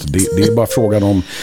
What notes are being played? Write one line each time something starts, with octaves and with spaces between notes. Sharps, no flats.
A#4
C5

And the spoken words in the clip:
Det, det, är bara frågan om